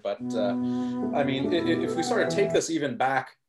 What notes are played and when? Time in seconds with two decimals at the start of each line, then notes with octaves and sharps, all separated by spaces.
0.19 B2 B3
0.40 B2
0.61 B2
0.82 B2
1.02 A3
1.23 B2
1.37 C#4
1.44 A3 D4
1.57 E4
1.64 B2
1.72 G4
1.85 B3 A4
1.96 G5
2.06 B3 F#5
2.17 E5
2.27 E3